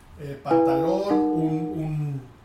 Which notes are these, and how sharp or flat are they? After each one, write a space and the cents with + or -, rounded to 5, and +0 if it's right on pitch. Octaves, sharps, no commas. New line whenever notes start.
E4 +5 B4 +0 G#5 -30
D#4 -20 A#4 +20 F#5 -15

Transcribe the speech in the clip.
eh, pantalón, un- un-